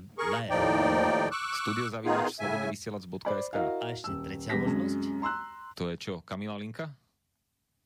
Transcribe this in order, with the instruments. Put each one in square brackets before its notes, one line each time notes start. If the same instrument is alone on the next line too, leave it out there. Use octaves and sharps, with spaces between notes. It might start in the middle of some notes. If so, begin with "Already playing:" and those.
[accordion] G#4 A#4 C#6
D#2 A2 F3 D#4 D5 G5
C#6 D6 E6 F#6
D#3 B3 D#4 F4 G#4
A2 C#3 E5 G#5
[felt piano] C5 D5 B5
E4 F#4 A#4 D#5 F5
D#1 E6
E1 G3 B3 G4 A#6 B6
C2 F#2 G#3
A#5 C6 E6 F#6